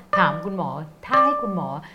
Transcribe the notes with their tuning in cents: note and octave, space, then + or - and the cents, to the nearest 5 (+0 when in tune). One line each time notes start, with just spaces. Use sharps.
D5 +25
D5 +10